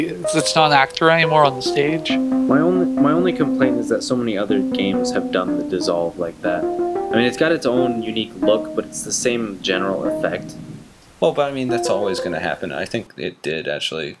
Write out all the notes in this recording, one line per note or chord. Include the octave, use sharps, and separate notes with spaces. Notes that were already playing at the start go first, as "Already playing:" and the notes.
D#5
C5
B4
B4
G4
F4
D#4
C4
C4
C4
C4
C4
B3
C4
D4
C4
B3
B3
C4
D4
D#4
D#4
F4
F4
G4
G4
F4
D#4
F4
D#4
F4
B4
B4
C5